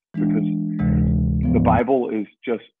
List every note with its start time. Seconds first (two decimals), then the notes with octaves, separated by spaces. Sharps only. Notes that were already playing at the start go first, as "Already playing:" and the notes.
0.14 E3 G#3 D4
0.79 D2 C3 E3 G#3
1.43 G#2 F3 B3